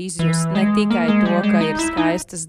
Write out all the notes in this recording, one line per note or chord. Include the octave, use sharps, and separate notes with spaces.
E3
G#3
A#3
G#3
G3
G#3
D#4
E4
D#4